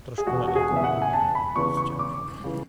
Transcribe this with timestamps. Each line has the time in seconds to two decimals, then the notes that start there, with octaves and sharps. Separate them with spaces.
0.18 G#4
0.27 E1 F#4
0.48 F#4
0.56 G#4
0.70 E2 C#3 E3
0.76 E5
0.84 F#5
1.02 G#5
1.13 E1 A5
1.35 B5
1.56 E2 C#3 E3 C#6
1.77 C#6
1.99 E1 D6
2.44 C#3 E3